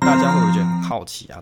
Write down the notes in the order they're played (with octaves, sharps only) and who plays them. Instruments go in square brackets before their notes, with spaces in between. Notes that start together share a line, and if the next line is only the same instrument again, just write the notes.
[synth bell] F3 C4 A#5